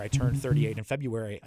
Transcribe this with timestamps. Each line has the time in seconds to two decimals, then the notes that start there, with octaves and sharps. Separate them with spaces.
0.13 C#3
0.23 C3
0.32 C#3
0.51 D3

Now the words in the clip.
I turned 38 in February.